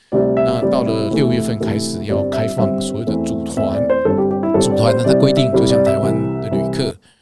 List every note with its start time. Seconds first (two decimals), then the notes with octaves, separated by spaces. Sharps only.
0.12 D2 C3 G3 C4 D5
0.37 E5
0.61 D2 C3 G3 C4 D5
0.86 E4
1.11 D2 C3 E3 A3
1.60 D2 C3 E3 A3
2.09 G1 G2 G3 C4 D5
2.33 E5
2.58 G1 G2 G3 C4 E5
3.07 E2 E3 A3 C4
3.56 E2 E3 A3 C4 E5
3.73 D5
3.90 C5
4.05 G1 G2 G3 C4 A4
4.18 G4
4.31 G4
4.43 E4
4.54 G1 G2 G3 C4 A4
4.71 D5
4.87 C5
5.04 C2 C3 G3 C4 D5
5.20 D5
5.37 E5
5.53 C2 C3 G3 C4
5.70 D5
5.86 E5
6.03 C2 C3 E3
6.51 C2 C3 E3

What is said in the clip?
那到了六月份开始要开放所谓的组团，组团呢，它规定就像台湾的旅客。